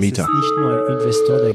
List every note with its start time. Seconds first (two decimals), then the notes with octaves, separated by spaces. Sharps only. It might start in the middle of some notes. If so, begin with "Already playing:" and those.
0.24 E6
0.27 D#4 D#6
0.42 A4
0.57 D#4
0.72 C#5
0.86 C#5
1.00 A4
1.15 A4
1.30 C#5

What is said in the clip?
Mieter. ist nicht nur ein Investor, der